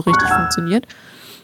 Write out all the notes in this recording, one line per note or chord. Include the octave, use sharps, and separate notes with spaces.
C#6
F#6
G#6
F#5
E6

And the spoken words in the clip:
richtig funktioniert.